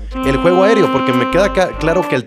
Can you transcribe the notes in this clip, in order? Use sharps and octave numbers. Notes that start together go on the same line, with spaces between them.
C4
D4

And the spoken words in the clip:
el juego aéreo, porque me queda claro que el